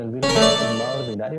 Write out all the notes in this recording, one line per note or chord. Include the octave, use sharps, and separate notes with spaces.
C#4
A#4
A3
D5